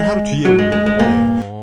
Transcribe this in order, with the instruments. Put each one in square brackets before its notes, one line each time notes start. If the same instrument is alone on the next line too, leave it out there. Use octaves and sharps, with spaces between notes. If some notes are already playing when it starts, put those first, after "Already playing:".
Already playing: [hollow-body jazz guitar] G#3
F#3
G#3
G#3
G#3
A#2 A#3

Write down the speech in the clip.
하루 뒤에 올리게 어.